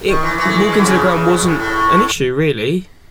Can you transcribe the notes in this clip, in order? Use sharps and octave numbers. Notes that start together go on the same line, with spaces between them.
D#3
E3
E3
A3
G#3
E3
B2
C#3
B2
A2
A2
A2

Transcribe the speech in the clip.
It walking to the ground wasn't an issue really,